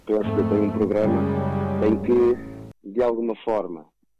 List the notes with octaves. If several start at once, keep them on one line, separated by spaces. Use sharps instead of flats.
F2 G#2 A3
F#1 F#2 C#3 G3 G#3
A1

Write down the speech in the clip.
O PSD tem um programa em que, de alguma forma,